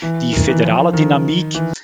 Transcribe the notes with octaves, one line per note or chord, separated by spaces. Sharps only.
E3
D#3
E3
F3
D#3
E3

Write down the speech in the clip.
die federale dynamiek